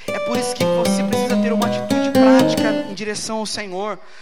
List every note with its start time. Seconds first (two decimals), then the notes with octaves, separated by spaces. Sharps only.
0.08 D5
0.35 B3
0.60 F3
0.85 G3
1.13 B3
1.30 G#3
1.62 B2
1.90 C#4
2.15 C4
2.39 D#2
2.57 D4